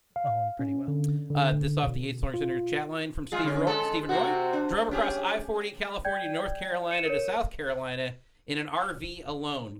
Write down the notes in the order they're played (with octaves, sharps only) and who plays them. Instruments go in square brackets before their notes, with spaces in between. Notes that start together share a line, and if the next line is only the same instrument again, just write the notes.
[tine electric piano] F5
C#4
D3
D3
B2
F4
[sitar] G#3 F4 G#4
D3 C#4
G#3 A4
C3 C4 F#4
D4
C#4 G4 G#4
[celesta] D5 G5 G6 G#6
C#7 D#7 E7
A#4 C#5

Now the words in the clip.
own pretty well. Uh, this off the Yates Flooring Center chat line from Steve Roy, Stephen Roy. Drove across I 40, California, North Carolina to South Carolina in an RV alone.